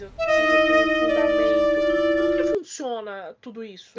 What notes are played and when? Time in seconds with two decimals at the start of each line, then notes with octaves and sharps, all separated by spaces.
0.18 E5
0.27 E4 D#5
0.38 D#4
0.49 E4
1.08 D5
1.82 F4
1.90 E4
2.18 F4